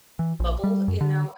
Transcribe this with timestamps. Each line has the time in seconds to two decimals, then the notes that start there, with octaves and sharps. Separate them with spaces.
0.19 E3
0.40 A#1
0.64 G3
0.88 F#2
1.01 D3